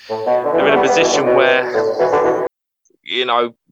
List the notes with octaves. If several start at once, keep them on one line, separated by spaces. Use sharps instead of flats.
A2
B2
D3
E3
G3
A3
G3 B3
G3 B3
B2 E3
A2 D3
B2
A2 D3
B2 E3
D3 G3
B2 E3